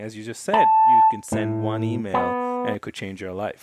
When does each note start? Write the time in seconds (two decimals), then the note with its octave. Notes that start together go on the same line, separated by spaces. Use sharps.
0.53 A5
1.32 A2
2.14 B3